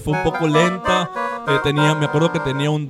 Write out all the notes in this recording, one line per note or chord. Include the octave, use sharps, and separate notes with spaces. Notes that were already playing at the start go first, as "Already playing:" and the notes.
F#3 F#5 G#5
B3
E4 F5 G5
A#3 D5 E5
A#3
D#4 C5 D5
F#4
A#3 B4 C#5
A#3
D#4 A#4 C5
F#4
G3 A#4 C5
G3
B3
D4
G3
G3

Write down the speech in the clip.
fue un poco lenta, eh, tenía, me acuerdo que tenía un